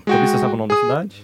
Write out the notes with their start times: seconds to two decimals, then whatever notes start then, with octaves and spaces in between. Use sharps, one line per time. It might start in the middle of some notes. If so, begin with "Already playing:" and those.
0.07 G#3 F#4 G5
0.70 G#4 D#6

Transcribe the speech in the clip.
Tobias, você sabe o nome da cidade?